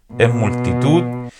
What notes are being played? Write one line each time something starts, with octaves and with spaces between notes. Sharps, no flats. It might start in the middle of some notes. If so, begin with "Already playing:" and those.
B2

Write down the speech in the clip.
en multitud